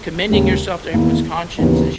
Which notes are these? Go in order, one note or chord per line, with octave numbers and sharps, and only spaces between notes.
D#2 C#3 G#3
E2 D#3 A#3 E4
D#2 C#3 E3 B3 D#4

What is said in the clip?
commending yourself to everyone's conscience, as